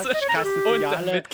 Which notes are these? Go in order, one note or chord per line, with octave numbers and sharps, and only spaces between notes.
D#5
C#5
A#5
A4
G4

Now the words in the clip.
Kassenfiliale.